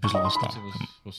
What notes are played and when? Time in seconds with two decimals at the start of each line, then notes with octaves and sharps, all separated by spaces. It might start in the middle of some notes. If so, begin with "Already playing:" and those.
0.04 C#6
0.15 D#5
0.25 C6
0.35 B5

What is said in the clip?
bisschen was da. was, was